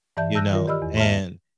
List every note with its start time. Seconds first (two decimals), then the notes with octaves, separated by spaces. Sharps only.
0.17 G2 E3 D5 E5 A5 G6
0.35 A5 E6 F#6 G6 A#6
0.51 D#3 F4 A#4
0.67 G4 D5 D#5 B5 E6 F6
0.82 E2
0.97 G#2 A#3 C#5 E5 A5 F6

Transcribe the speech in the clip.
you know, and